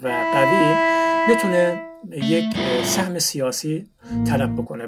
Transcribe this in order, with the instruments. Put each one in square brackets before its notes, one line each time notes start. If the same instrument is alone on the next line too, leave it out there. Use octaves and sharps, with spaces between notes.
[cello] E4 [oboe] B5
[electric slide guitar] A3
G3 A3 C4 E4 F4
[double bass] A1 A#3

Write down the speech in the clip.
و قوی بتونه یک سهم سیاسی طلب بکنه